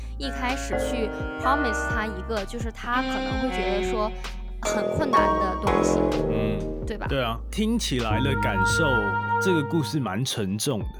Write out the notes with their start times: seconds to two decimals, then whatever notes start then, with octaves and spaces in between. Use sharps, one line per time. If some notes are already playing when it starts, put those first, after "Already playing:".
0.22 C#3
0.72 C3 D#3 A3 A#4 C5 D5 F#5
1.44 D4 E5
2.93 C4
3.49 F#3
4.65 E1 G#3
5.13 D#4 C#6
5.67 F1 F#3 G#3 B3
6.13 D#2
8.11 G#2 A#4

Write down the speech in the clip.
一开始去 promise 她一个，就是他可能会觉得说 很困难的东西，嗯，对吧？对啊，听起来的感受，这个故事蛮沉重的。